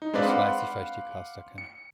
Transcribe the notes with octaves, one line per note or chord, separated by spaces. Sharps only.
D#4
G#3 C4 D4 B4 D5 F5
F5 F#5 B5 C6 D6
C#7